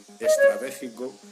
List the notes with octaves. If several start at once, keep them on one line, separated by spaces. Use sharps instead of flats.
D#5
C#5